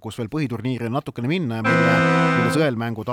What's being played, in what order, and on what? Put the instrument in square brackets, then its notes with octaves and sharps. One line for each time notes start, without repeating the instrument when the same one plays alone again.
[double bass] E3 [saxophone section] B3 C4